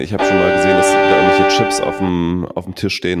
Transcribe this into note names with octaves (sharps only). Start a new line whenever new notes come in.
D4 G4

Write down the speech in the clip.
Ich habe schon mal gesehen, dass da irgendwelche Chips auf dem, auf dem Tisch stehen